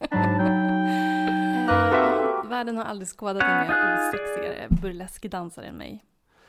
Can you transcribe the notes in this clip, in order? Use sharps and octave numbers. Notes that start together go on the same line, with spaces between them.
G#2 F#3 D4 A5 B5
F#3 D#4 G5
F#2 A#3 A#4 B4 F#6
C4 F#4 G4 A4 B4 E5
B3 C#4 C#5 F#5
D#4 F4 G#4 F#6
G#4 D5